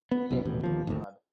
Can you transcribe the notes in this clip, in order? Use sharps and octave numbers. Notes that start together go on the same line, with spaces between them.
B3
C2 F#2 B2
D#1 A1 G2 B2
D#2 F3
G#1 D2